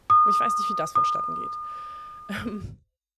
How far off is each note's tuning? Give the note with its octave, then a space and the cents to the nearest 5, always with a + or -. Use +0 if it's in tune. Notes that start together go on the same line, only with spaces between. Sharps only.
D#6 -25
D#6 -35